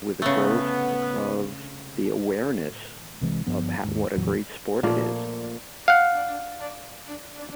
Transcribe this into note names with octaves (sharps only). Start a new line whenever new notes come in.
C#3 A3 B3
C2 C3 E3 G#3
G1 G2 F3 B3
D#2 G#2
F2 A#2 E3 F#3
A#2 F3 A3 A#3
F5 F#5